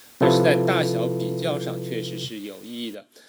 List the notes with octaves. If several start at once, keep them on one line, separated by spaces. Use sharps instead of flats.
C3 F3 E4 F4 A4 B4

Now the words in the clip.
但是在大小比较上确实是有意义的。